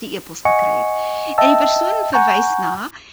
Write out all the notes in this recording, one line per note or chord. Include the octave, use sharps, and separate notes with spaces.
D#5 F#5 G#5 C#6 C#7
D#5 E5 G5 A5 E6
F#5 G#5 A#5 C#6 G6